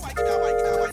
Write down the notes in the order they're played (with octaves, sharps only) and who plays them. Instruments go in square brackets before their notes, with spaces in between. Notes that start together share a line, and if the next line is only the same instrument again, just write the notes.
[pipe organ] G#4 A#4 D5 F5